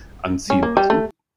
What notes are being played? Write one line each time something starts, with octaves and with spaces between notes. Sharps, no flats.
C#4
A#3
G3
A3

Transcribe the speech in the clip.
anziehen mhm. lassen.